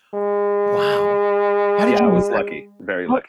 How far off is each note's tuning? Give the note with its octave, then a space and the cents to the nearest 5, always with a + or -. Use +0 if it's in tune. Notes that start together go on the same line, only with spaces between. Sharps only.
G#3 -35